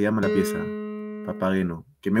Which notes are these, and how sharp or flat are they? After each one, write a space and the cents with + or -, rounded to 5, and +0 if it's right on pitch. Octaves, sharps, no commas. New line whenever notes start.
G#3 +30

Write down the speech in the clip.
llama la pieza, Papageno, que me